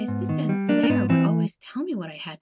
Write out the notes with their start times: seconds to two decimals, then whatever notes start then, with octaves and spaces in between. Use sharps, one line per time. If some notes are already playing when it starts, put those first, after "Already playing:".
Already playing: B3
0.08 G#2
0.29 D#3
0.49 G3
0.69 A#3 D4
0.83 A#3
0.89 G#2 B3
1.09 E3 C4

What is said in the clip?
assistant there would always tell me what I had